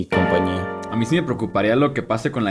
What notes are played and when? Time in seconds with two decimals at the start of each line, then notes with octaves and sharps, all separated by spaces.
0.12 F#2 G#3 A#3 A#4 D5 A5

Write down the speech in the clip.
y compañía. A mí sí me preocuparía lo que pase con la